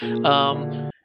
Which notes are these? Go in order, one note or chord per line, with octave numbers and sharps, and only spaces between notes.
A#2 G#4
A#2 F#4
D3 F4